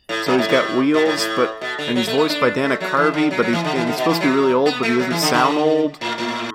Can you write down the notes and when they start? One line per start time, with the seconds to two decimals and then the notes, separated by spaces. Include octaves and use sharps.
0.09 A2
0.26 F#2
0.38 A2
0.49 A2
0.94 B2
1.05 A2
1.17 A2
1.61 B2
1.79 D3
1.96 F#3
2.07 A3
2.18 B3
2.30 D4
2.63 A3
2.80 F#3
2.97 E3
3.14 D3
3.31 F#3
3.42 F#3
3.53 E3
3.64 D3
3.76 E3
3.87 D3
3.98 B2
4.09 E3
4.21 F#3
4.66 B3
4.83 A3
5.00 F#3
5.10 E3
5.22 D3
5.34 D3
6.01 A2
6.18 A2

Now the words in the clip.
so he's got wheels, but and he's voiced by Dana Carvey, but he and he's supposed to be really old, but he doesn't sound old. Hmm.